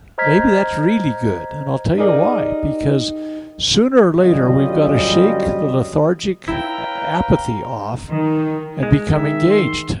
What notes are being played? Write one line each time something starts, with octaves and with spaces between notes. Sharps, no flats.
C5 D#5 A#5 F6 G#6 B6
D#4 G4 G#4 A#4 D5 D#5
G1 F#3 G3 C#4 F4 D#5
E4 B4 C#5 F5 G5 A#5
D#3
G#3
D#3 E5
C6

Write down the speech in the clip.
Maybe that's really good, and I'll tell you why. Because sooner or later, we've got to shake the lethargic apathy off and become engaged.